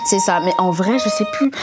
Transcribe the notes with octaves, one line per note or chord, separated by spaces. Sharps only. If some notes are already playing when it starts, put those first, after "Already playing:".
Already playing: A#5
D#5